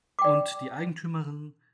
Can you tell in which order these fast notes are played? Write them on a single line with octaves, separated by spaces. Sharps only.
D6 G5 D5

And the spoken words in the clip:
und die Eigentümerin